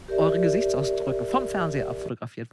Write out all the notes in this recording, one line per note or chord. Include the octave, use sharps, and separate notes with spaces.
G4 A#4 D5 E5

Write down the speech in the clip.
eure Gesichtsausdrücke vom Fernseher abfotografiert.